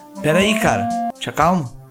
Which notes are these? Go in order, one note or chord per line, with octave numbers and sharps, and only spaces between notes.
G3
G#3
A3
A#3
A#3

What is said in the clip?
peraí, cara, te acalma,